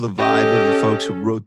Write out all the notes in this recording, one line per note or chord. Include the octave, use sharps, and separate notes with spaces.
C#4 G4 A4 D#5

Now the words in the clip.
the vibe of the folks who wrote